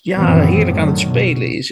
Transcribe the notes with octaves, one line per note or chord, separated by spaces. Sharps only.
F#2 A#2 D#3 E3 B3 C4
A2 D3 D#3 F#3
B2